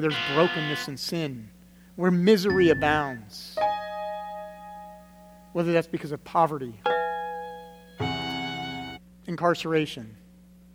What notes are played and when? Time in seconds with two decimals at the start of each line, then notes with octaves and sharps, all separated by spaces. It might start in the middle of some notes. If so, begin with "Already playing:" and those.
0.11 B3 F4
2.50 G1 C4 C#4 A6
3.57 D#5 G#5
6.86 B4 E5 G#5
8.00 E2 C3 F#5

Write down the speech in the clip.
there's brokenness and sin, where misery abounds? Whether that's because of poverty, incarceration,